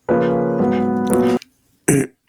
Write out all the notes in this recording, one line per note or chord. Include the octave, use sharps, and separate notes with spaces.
C#3 F3 A#3 C#4 B4
G#2 F#3 B3
A#2 F#3 B3 B4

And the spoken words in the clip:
Eh,